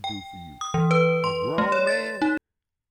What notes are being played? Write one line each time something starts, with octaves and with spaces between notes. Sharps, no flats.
G5
D#6
E3
B4
C6
A3
C#5
A6
D#4